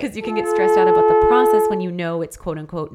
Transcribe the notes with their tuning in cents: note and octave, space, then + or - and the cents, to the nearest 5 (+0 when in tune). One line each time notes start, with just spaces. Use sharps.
F4 +0 A4 -30